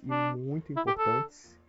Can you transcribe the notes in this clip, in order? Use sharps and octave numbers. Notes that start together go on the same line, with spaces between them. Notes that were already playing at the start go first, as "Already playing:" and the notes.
D4
E4
G4
A4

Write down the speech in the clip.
e muito importantes,